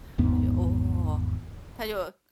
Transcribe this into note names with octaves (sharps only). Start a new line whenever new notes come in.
G#1 E2 G#2 B3